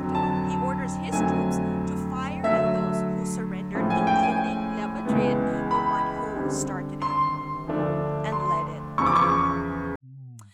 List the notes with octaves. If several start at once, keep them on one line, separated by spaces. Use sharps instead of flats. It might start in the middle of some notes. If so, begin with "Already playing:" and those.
Already playing: F2 D3 F#3
A5
F2 D3 F#3 A3 G#5
D3 F#3 A3 E5
A2 F3 G#3 C#4
G#5
G5
G#5
C#2 C#3 E3 G#3 B3
B5
D3 G3 C4
C6
D2 D3 F3 A3 D4
C6
E2 C#3 F3 C#6
D6
C#6